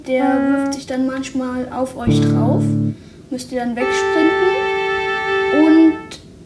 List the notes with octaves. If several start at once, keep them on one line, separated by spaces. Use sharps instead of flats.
C#4
A2 D3
G4 A4